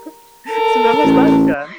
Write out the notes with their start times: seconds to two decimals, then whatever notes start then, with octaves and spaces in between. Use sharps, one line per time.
0.51 A4 A#4
1.04 A1